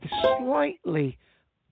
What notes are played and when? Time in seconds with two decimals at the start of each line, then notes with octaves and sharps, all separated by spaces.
0.12 G#5
0.18 E5
0.24 C5
0.30 G5